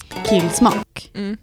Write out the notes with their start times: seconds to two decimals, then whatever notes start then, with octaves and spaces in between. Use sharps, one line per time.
0.12 F#3 D4
0.25 A4 E5
0.39 A#2 F3 G#3
0.53 G#5
0.69 G3 G#3 B3 F4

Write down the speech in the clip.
Killsmak Mm.